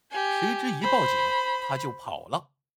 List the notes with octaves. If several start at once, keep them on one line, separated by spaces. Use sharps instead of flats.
G4 G#5
C5 B5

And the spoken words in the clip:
谁知一报警他就跑了，